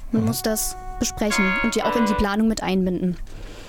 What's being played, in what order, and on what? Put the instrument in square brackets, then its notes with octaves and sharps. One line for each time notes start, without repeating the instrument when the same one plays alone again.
[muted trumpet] F#4
[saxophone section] D#4 F4 C#5
[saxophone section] D3 [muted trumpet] B4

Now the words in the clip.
Man mhm. muss das besprechen und die auch in die Planung mit einbinden.